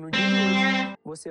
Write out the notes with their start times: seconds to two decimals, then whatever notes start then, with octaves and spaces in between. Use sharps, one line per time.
0.14 G3 C4